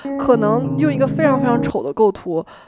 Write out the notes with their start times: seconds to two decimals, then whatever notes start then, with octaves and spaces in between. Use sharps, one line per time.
0.05 C#4
0.34 D#3
0.64 C3
0.94 G#3
1.24 C#4
1.54 D#3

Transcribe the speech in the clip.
可能用一个非常非常丑的构图，